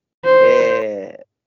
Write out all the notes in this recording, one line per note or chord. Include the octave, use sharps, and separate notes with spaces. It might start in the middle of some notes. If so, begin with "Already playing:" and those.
C5